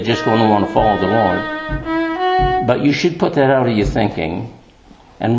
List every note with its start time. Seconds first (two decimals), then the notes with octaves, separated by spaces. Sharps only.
0.10 D#4
0.44 E4
0.80 D#4
1.83 E4
2.18 F#4